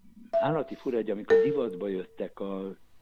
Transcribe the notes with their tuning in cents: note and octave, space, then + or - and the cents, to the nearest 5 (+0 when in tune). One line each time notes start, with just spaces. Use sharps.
E5 +20
A4 +45